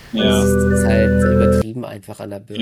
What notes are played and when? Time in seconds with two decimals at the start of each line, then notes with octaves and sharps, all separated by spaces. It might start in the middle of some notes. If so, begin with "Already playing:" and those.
0.19 E2 B2 G3 G4 B4
0.70 B4 D5
1.22 A4 C5